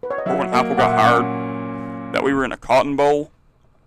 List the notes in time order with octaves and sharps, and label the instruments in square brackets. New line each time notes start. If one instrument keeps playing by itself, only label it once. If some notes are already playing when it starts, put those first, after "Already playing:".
[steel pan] B4
C#5
D#5
[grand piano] F#3 [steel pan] E5
[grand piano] A#3 [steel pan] D#5
[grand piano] A#2 [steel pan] F#5
[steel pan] E5
F#5
[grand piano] C#4 [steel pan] F#5